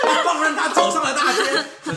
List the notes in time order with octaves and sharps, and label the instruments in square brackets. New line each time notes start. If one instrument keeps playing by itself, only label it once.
[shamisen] D#4 C5
F4 C#5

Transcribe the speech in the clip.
放任他走上了大街。